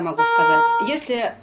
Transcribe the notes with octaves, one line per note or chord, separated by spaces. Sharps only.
A#4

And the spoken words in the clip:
могу сказать. Если